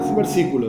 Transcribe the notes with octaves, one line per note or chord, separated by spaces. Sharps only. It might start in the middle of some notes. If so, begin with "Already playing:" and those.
Already playing: D2 C#3 F#3 A#3